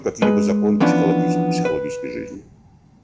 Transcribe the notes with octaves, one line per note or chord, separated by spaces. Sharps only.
G#3 B4
E3 F3 B3 C#4 D4
B4